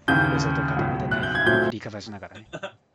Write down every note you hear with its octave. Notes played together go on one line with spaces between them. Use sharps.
D#2 C#3 E3 G6
C#2 B2 F#3
F#6
G6
G#6
A#2 F#3 A3 C4 G6